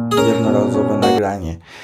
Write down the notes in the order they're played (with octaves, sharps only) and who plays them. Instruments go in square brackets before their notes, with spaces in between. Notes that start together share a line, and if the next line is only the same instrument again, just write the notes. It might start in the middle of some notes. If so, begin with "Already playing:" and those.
Already playing: [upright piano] A#2
[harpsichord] G#4
[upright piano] C#4 [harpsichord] A#4
[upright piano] B2
C#4
[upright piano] A#3 [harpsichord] F#4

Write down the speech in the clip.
jednorazowe nagranie,